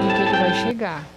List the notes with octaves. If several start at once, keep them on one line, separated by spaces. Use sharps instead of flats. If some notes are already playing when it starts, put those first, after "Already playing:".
Already playing: A2 G3 C4 E4
A5
A5
G5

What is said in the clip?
de que ele vai chegar,